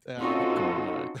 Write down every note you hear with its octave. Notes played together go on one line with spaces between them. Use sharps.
C4 C#4 D#4 F4 F#4 A4